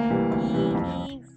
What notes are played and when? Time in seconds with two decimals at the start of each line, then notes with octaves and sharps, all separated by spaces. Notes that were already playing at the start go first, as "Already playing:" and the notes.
Already playing: D2 A#3
0.10 C3 E3 G3
0.31 D2
0.54 C3 E3 G3
0.75 F2